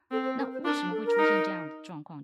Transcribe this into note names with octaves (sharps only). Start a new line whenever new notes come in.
C4 A4
C5
A#4
C5
D4 A#4
A4
A#4
D#4